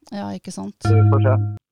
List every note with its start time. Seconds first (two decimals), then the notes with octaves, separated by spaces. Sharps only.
0.85 G#2 E4